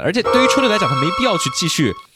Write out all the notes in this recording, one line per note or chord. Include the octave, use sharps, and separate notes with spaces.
A#4 C5 C#6 D6 E6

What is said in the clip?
而且对于车队来讲，他没必要去继续。